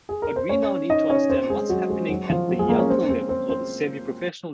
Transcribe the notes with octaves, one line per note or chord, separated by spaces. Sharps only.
G#4
A#4
C5
C#4 C#5
D#4 D#5
C#4 C#5
C4 C5
G#3 G#4
F#3 F#4
G#3 G#4
F#3 F#4
F3 F4
F#3 F#4
G#3 G#4
A#3 A#4
C#4 C#5
C4 C5
C4 C5
C4 C5
C4 C5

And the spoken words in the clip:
but we now need to understand what's happening at the younger levels or the semi-professional